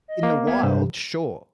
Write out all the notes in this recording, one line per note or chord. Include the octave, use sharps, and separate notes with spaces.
D#5
A#3
B3 B4 E5 G#6
G2 C3 B4 C5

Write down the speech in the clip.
in the wild, sure.